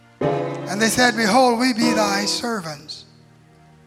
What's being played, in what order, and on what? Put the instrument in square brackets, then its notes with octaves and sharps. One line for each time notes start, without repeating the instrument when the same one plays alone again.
[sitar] A2 C#3 E3 [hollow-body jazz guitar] C4 D4 F4 [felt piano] G#4 D5
[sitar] F3 B4 [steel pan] D#4 B5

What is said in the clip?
And they said, Behold, we be thy servants.